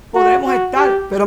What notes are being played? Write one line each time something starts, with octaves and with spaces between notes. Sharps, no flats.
F#4
F#4
G4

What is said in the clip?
podremos estar, pero